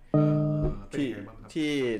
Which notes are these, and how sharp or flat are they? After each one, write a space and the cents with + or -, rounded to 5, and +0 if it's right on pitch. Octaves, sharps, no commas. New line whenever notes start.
D3 +35 G#3 +0 D#5 +0